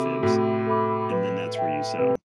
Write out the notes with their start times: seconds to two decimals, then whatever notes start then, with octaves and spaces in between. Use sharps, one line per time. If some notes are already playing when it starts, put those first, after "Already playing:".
Already playing: C3 F#4 A4 E5 B5 D6
0.23 A2 F#4
0.67 A4 E5 B5 D6
1.11 B4
1.55 E5 G5
1.98 C3 B4